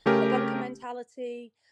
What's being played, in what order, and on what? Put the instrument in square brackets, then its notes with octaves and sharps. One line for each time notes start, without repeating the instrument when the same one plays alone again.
[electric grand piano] C#3 A3 C#4 G4 A#4